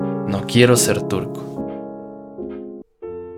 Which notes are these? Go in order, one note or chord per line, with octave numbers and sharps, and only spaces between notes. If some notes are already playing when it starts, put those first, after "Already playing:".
Already playing: C#3 G3 C#4
C#3 F3 G#3 E4 G#4
G#3 C#4 E4
G#3 C4 F4 G#4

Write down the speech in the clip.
No quiero ser turco.